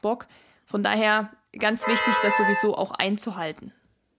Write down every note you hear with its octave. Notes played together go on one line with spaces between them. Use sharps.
A4 B4 C5 D#5 A5 B5
A5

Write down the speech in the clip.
Bock. Von daher ganz wichtig, das sowieso auch einzuhalten.